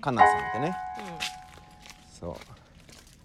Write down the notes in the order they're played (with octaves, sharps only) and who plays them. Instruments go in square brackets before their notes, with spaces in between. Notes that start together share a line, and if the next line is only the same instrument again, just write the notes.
[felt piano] F#5 G#5 B5 C6 A#6